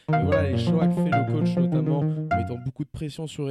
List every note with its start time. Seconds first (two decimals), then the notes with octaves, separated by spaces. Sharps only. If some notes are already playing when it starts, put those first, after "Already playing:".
0.08 D#3 F5
0.22 F#2
0.32 C#5
0.37 F#2
0.53 A#2
0.67 F3
0.82 F3
0.97 F3
1.12 A#2 F5
1.27 A#2
1.41 F3
1.57 F3
1.72 D#3
1.86 D#3
2.02 D#3
2.16 D#3
2.31 F#2 F5